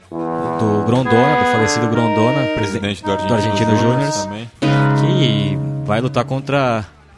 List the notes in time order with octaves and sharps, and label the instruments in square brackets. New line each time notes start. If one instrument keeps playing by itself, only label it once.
[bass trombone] E2
[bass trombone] B3 [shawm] G#4
[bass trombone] D3
[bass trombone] D#4 [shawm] A#4
[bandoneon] D#4
[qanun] C#3 G#3 D#4 B4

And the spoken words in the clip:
do Grondona, do falecido Grondona, presidente do Argentino, do Argentino Júnior também que vai lutar contra